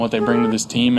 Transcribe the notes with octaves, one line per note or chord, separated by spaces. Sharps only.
G#4
A4